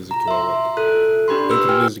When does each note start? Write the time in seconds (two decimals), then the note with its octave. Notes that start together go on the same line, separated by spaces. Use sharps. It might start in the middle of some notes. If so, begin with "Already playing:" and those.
0.11 A#5
0.28 E5 C6
0.77 A4 F#6
1.28 D4 G4 B5 C6
1.50 B4 E6
1.69 G5 G#5 F6